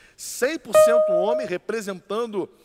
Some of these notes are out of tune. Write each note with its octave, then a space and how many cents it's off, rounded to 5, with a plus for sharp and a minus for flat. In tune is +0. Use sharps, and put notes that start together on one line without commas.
D#5 -5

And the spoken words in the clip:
100% homem, representando